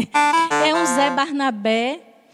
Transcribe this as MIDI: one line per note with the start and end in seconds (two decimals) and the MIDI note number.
0.15 0.32 62
0.33 0.44 64
0.51 0.65 50
0.74 1.14 53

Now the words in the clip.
é um Zé Barnabé